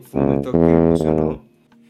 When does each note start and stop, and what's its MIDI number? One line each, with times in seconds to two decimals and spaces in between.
0.15 0.39 37
0.54 0.94 40
1.00 1.27 39